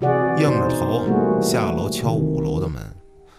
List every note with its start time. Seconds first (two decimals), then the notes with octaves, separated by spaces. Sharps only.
0.01 C3 E3 F#4 G#4 D5 F#5
0.47 B2 D#4 C5
0.89 A#4
1.04 E3 G3 A3 A#3 F#4 G#4
2.01 C3 D#3